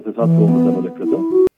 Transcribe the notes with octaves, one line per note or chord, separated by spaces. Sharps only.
E3
B3
E4
F#4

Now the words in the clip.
ተሳትፎውን በተመለከተ